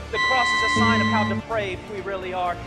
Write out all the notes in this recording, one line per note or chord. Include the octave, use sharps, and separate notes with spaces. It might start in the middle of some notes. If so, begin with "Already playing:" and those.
C6 B6
G#2 A3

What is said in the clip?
The cross is a sign of how depraved we really are.